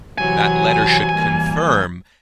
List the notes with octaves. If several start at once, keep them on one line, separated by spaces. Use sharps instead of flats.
C3 E3 F#3 G#5
E3 G3 A#3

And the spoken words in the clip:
that letter should confirm